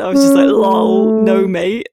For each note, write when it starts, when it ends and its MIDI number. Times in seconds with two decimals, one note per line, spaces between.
0.14 0.50 61
0.56 1.47 57